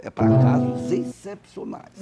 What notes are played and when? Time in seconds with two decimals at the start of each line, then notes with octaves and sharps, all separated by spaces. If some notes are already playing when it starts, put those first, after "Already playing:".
0.20 A2
0.30 C3
0.39 B3